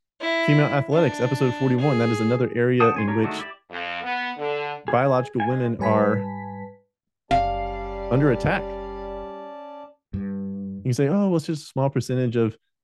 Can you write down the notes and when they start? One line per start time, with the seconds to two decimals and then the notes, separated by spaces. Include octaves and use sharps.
0.20 E4
0.93 D4
1.80 G#4
2.80 A4 F#5 G5 A5 D#6
2.94 C#4 G#5 C6
3.08 D4 G4 A#4 C#5
3.24 D#3 G#3 A3 D4 F#4
3.39 E4 G4 D5 E5
3.71 F2
4.03 B3
4.38 D3
4.88 G#4
5.40 G#5
5.52 G#3
5.79 G#2 G3 B4 G#5 A5 B6
7.31 F#1 G3 C#4 D5 F5 A5
10.14 G2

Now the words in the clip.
Female Athletics, episode 41. That is another area in which biological women are under attack. You say, oh, well, it's just a small percentage of,